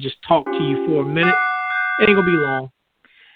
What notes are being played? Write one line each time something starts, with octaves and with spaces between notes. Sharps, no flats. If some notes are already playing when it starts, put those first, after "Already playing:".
C#4 F4 G4
F#5 D6 F#6 C7
F#6 G6